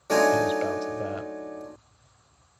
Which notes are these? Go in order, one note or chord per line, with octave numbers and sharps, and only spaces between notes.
F#3 A3 D4 D#4 F4 G#5